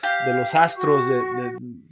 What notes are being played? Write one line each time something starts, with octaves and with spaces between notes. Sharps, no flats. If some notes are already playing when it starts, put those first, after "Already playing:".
G4 F5
F#4 C#6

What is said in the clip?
de los astros, de, de